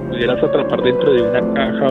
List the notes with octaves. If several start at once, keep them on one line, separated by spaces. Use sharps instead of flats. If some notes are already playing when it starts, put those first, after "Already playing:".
Already playing: C#3 F3 A3 C#4 E4 C5
C5
D5
C#5
F#3 A#3 D4 F4 C5
B4
C5
D5
F3 A3 C4 E4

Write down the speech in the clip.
pudieras atrapar dentro de una caja